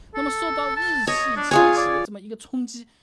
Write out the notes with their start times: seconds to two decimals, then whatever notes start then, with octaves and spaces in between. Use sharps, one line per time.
0.15 A4
0.77 A5
1.07 C#5 D#5
1.37 D4
1.51 F4 G#4 C#5 G#5
1.77 D5